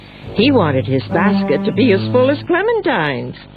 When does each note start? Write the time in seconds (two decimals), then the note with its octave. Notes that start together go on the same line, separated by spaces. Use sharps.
0.24 G#1
1.09 G3
1.76 A2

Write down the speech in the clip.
He wanted his basket to be as full as Clementine's.